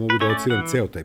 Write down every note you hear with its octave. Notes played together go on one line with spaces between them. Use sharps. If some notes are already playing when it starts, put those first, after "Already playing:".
B4
A3 C#4 C#5
D5
E3 F#5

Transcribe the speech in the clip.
mogu da ociram ceo taj